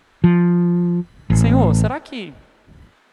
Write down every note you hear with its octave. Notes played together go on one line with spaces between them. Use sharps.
F3
A1